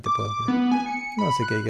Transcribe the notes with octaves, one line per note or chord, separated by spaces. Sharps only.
D6
B3
G#5
C#7
B5
F#6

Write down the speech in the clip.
te puedo creer. No sé qué hay que